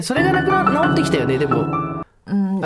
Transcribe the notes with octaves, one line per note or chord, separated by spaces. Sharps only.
D2 C#3 E3 A6
F#6
D6
E6
D2 C#3 E3 F#6
D2 C#3 E3 E6
D6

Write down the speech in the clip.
それがなくな、治ってきたよね、でも。うん。